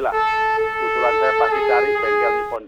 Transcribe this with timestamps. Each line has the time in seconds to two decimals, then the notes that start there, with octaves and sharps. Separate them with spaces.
0.13 A4
0.59 A4
1.52 G#4
1.97 G#4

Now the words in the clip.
lah. Usulan saya pasti cari bengkel Nippon